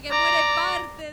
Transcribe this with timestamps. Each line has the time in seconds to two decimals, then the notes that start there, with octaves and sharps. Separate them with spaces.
0.10 D5 A#5